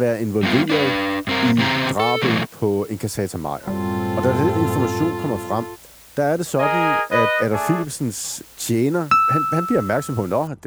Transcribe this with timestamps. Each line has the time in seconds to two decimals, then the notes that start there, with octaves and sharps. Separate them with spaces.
0.43 G3 A3 B3 F4
0.70 D4 B4
1.27 G2 C4 A#4
1.58 E2 C#3 C4 G4 C5 A#5
2.00 A4
2.22 B2 E3 F#3 A3
3.67 F#2 A2 G3 C4 F4 A4
6.59 G#4 A#4 D#5 G#5
7.12 B4 D#5
7.53 A3 D4 G#4
9.11 E6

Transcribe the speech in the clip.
være involveret i drabet på inkassator Meyer. Og da den information kommer frem, der er det sådan, at Adolf Philipsens tjener, han, han bliver opmærksom på, at